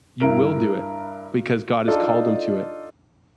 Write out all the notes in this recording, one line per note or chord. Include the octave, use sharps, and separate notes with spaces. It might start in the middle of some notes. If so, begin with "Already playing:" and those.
G2 E4 A#4 D7
D4 D#4 F4 A4